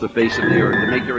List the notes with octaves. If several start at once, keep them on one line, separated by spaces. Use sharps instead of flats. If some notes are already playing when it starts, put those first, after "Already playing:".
A#6
A6
F#1 F2 C3 D#3 F#3 G#6
A#6
G#1 G#2 E3 A6
F#6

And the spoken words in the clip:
the face of the earth, to make their